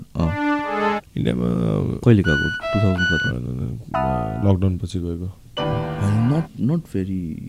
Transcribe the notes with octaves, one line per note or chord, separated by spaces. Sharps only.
D4
G#3 G#4 A4
F#6
E5
F#6
E5 F#5 A5 B5 D#6 F6
G1 D#2 A2 B4 D5 F#7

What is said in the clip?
uh इन्डियामा कहिले गएको two thousand कति? लकडाउन पछि गएको। होइन नट नट भेरी